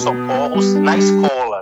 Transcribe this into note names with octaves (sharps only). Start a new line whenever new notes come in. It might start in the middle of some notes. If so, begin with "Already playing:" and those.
Already playing: B2
B3
B3
G3
D4
G3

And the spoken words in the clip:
socorros na escola,